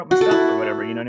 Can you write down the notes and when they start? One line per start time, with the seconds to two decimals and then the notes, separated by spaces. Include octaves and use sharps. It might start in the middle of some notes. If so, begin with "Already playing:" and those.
0.11 F#4
0.21 A4
0.31 E4